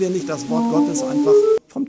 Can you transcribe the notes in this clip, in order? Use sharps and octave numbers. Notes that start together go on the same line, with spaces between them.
C#4
A#3
D4
C4
D4
G#4
A4